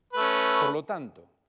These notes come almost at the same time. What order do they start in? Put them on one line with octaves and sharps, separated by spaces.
B4 A3 C#4